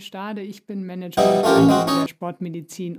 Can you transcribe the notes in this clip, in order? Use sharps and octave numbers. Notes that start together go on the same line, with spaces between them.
B2 G3 B3 D#4 E4
A3 C#4 F4 G4 A#4
A1 C#4
G#3 C4 F#4
C#4 D#4 C#5 D#5